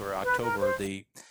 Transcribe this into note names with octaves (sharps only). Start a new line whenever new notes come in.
B4
A#4
C5